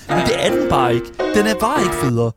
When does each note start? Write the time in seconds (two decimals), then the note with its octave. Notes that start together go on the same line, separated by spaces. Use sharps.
0.09 F#1 F2 D#5 F5 G#5
0.49 A#2 C4
1.19 D#4 F#4 C5
1.61 C6 D6
1.75 D2 A#2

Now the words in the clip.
Ja. Men det er den bare ikke. Den er bare ikke federe.